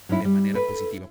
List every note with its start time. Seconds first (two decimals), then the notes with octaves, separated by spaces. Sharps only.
0.09 F#3 C#4 D#4 E4
0.25 G3
0.54 A4 B4